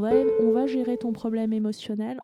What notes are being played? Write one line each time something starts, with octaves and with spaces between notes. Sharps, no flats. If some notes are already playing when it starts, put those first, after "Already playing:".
A4 B4 C5